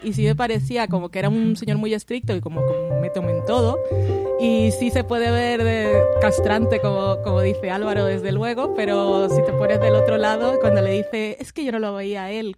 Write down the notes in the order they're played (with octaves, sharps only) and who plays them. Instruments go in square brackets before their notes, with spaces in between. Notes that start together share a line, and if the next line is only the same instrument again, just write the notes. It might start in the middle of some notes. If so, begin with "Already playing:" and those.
[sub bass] C3
D3
C3
F3
D3
F3
D3
A2
[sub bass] C3 [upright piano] C5
[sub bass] C3 [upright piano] D5
[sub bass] A2 [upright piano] C5
[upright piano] C5
D5
[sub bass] G2
[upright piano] C5
[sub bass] G2 [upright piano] G4
[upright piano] G4
C5
C5
[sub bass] G2
F2
G2
G2
[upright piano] C5
[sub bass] G2 [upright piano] D5
[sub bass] F2 [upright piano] C5
[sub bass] F2 [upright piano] G4
[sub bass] G2 [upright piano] C5
[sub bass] C3
[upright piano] D5
[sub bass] A2
[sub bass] G2 [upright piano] C5
[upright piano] G4
[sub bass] A2 [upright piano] A4
[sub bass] C3
[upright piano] G4
F4
G4
[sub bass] D3 [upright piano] C5
[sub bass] C3 [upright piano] C5
[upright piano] D5
[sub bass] A2
[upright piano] C5
D5
D5
C5
[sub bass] A2 [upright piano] D5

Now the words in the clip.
y sí me parecía como que era un señor muy estricto y como, como me en y sí se puede ver castrante, como, como dice Álvaro, desde luego, pero si te pones del otro lado, cuando le dice, es que yo no lo veía a él,